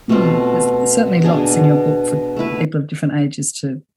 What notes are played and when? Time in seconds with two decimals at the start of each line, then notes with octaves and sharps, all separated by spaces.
0.09 B2 A3 C4 F4
1.24 B2 B3 D4 G#4
2.36 A3 E4 B4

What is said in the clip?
Hmm. There's certainly lots in your book for people of different ages to